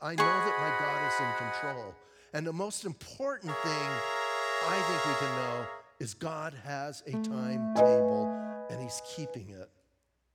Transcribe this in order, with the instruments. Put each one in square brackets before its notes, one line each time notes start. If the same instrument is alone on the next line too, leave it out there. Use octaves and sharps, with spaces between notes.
[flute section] F#4 C5 B5 [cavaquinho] G#4 C#6 [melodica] D#5 F#5 G#5
[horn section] G#4 A#4 C#5 E5 F5 A#5
[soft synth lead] A3
[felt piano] B4 D#5 G#5